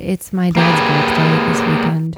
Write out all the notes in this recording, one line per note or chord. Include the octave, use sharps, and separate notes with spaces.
A#3 G4 G#4 B4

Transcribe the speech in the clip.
It's my dad's birthday this weekend.